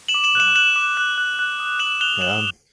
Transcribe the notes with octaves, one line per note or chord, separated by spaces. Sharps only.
E7 F#7
D6
E7 F#7
F#6 E7 F#7
F#6 E7 F#7
D6
F#6
F#6
F#6
D#6
F#6 E7 F#7
F#6 F7 G7
F#6 E7 F#7